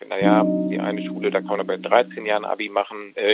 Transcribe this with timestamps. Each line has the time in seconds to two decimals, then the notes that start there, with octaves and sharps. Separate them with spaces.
0.21 F#3 C4 D4 D#4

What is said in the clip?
wird, naja, die eine Schule, da kann man aber in 13 Jahren Abi machen, äh,